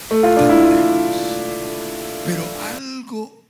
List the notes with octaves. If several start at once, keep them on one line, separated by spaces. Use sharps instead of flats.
A3
F4
D4
E4
F4